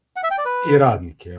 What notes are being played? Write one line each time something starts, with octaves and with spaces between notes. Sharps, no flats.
F#5
E5
G5
D5
B4